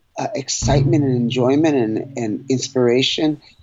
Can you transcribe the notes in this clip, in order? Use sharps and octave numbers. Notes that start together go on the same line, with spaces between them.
A#2 C#3